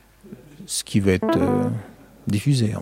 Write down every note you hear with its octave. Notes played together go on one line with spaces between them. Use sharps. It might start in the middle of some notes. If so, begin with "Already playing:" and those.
A3
E4
C4
C#4
B3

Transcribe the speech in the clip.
ce qui va être euh, diffusé.